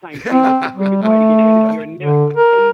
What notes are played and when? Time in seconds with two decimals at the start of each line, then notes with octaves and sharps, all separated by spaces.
0.31 C4
0.76 G3
1.03 A3
2.00 D3
2.36 A#4